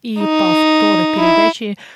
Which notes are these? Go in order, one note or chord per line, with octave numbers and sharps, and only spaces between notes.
D#4
E4